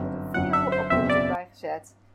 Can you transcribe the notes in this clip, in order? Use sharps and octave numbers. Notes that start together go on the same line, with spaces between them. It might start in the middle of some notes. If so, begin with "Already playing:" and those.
Already playing: G1 F#2 F#3 C4
G1 F#2 F#3 C4 F#5
E5
C5
F#1 E2 B2 F#3 C4 E5
D5